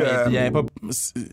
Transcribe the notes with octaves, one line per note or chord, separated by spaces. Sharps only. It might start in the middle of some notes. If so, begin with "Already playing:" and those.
B1 A2 F#3 A3 C#4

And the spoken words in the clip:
Mais euh, il y avait pas,